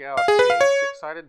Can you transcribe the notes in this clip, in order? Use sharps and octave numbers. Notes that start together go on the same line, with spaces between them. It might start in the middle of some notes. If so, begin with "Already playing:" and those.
F5
G#4
B4
F5
C#5